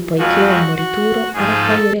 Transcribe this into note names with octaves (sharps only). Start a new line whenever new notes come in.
F2 F3 G#3 F#4
F#4
F#4
G#2 F3 G#3 G#4
A4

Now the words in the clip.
poiché è un morituro, a raccogliere